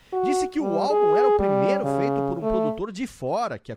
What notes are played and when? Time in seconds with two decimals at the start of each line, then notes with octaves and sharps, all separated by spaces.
0.13 F#4
0.61 G3
0.90 G#4
1.39 G3
1.84 C#3
2.42 A3